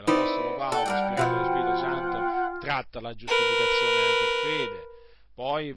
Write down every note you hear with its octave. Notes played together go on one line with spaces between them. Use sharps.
B3 C4 D#4 E4 D5
A4 F#5 G5
G3 D4 A4 A#4
B2 E3 F3 F4
A#4 B4